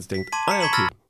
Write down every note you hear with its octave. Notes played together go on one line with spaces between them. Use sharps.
B6
A5 C6 D6 G#6 D#7
A#5 B6 C#7
C#6 G#6 B6 E7 F#7
B5 E6 F6 A6 A#6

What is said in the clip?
sich denkt, ah ja, okay,